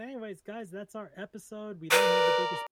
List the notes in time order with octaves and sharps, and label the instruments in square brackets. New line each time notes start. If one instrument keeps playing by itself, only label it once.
[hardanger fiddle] A#4 D5 [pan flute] B4